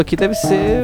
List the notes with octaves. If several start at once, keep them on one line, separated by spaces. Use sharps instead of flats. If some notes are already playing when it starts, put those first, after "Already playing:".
D#5
E5
D#3 F#5